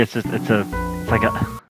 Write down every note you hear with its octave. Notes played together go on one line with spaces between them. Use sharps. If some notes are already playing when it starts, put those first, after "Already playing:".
C3 F3 F#3 D4
A#1 F2 B4
B1 F2 A#2 A3 A#4 C#5 C#6